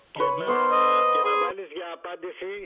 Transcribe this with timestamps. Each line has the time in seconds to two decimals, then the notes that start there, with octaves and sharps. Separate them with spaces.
0.20 B4 C#5
0.47 B3 C5 D6
0.71 D#5
1.25 G#4